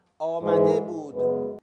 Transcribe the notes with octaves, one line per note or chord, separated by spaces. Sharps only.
G#2 E3 G#3
F#2 C#3 G#3 B3 B4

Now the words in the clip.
آمده بود